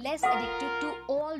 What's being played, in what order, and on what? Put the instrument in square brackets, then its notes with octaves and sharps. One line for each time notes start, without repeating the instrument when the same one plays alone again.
[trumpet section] F4 A#4 [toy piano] A4 F#5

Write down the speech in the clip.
less addicted to all